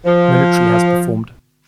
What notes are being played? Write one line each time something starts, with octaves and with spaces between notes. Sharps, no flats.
F3